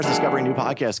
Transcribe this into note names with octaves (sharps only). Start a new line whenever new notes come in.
E3 F#3 G#3 A#3 B3 D4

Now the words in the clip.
as discovering new podcasts